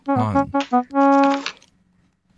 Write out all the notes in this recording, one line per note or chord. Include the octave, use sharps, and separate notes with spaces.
C#4
B3
C#4
C#4
B3
C#4